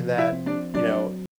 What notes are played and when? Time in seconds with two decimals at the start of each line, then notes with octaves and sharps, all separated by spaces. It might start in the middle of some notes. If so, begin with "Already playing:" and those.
Already playing: C3 F3
0.18 E4 E5
0.32 C4
0.46 D4 D5
0.74 F#3 D4 D5